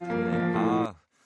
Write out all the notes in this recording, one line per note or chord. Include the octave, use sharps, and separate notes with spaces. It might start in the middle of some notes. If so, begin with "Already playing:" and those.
Already playing: F3 F4
A#3
F3
A2